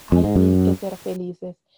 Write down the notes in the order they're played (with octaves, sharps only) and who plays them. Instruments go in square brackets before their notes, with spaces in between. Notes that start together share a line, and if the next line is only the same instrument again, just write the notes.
[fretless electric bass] F2
G#2
F#2